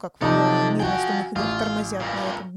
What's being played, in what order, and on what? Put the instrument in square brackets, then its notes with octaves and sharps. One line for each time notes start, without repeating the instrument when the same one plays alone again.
[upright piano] C3 F3 D#4 [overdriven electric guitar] A4 D5
[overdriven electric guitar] F3 G5 [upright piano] F#4 G#5
[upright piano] A1 [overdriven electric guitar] F4
[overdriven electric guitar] G2 A#2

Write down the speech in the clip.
как в мир настольных игр, тормозят на этом